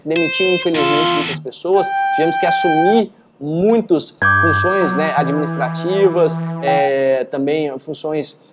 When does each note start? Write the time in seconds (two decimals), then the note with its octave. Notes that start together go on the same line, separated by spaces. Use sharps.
0.16 C5
0.75 E2 F4 A4
1.76 G5
4.22 G2 D6 G6 G#6
4.81 F#3
5.17 E3
6.67 G5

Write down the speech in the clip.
que demitir, infelizmente, muitas pessoas, tivemos que assumir muitas funções né, administrativas, é, também funções